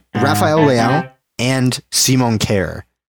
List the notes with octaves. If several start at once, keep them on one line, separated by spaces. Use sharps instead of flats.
G#2 G#3
A2 A3
C3 C4
C3 C4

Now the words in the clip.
Rafael Leao, and Simon Kjær.